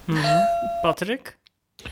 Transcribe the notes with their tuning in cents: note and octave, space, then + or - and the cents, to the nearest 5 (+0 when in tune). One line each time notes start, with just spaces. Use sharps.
F5 -35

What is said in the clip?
Mhm. Patryk?